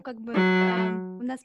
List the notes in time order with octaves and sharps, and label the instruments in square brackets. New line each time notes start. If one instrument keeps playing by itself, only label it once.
[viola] F#3